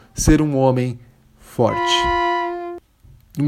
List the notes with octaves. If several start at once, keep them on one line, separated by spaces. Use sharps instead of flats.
F4 B5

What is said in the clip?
ser um homem forte. Um